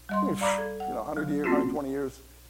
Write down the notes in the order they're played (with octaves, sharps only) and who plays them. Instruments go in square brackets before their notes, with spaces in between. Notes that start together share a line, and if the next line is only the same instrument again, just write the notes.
[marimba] G3 D#5 C6
D5 F5 A#5 B5 D6
A4
F#5
F#3
A#3 C4 C#4 F4 F#4